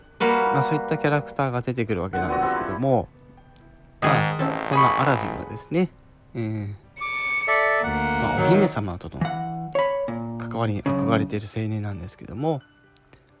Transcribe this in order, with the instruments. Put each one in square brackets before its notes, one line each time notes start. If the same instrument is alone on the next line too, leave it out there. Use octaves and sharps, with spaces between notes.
[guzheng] G3 A#3 F#4 B4
[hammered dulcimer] A#2 D3 F#5
B3 C4 F#4
F3 G3 C4 A4
E4 B5 C#6
[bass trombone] G#2 [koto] D#3 G#4 [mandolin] D#5
[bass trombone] A1 [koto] C4 C#4 A4
[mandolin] G#4 B5 C#6
[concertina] D6 [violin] C#7
[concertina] A4 D5 E5
[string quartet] D2 [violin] A#3 [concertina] F#5
[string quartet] D#3 F#3 D#4
[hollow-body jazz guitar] E3 F#5
C#5 B5
A#2
F#2 C#3